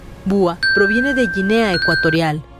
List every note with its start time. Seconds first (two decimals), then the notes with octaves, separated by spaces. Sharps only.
0.63 G6
1.74 F#6
1.82 G6
1.91 F#6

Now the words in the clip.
Búa proviene de Guinea Ecuatorial,